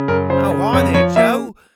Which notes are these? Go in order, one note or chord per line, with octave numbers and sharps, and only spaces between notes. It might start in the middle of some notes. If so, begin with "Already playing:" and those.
Already playing: C#3
F#2 A#4
C#3 C5
C#3
F2 C#5
F3 C#5
A#3 E5